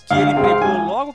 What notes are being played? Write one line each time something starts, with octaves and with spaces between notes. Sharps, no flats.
D2 F5
F5
C3 G#3 C4
F5
G#1 G#5